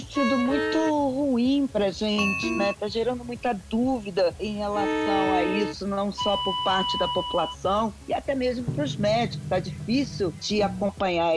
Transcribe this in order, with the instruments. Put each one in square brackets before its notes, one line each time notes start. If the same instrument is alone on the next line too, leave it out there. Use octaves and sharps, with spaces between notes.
[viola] C#5
D#4 A4
[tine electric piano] F2 [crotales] C#6 E7
[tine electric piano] A#3 E4 F4
[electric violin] D#4 A4
[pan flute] B5
[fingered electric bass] G2 B2 D3 D#3
B1 A#2 F#3